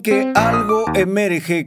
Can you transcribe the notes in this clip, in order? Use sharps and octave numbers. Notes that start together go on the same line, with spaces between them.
C4
A#1
D#6
D6
D#2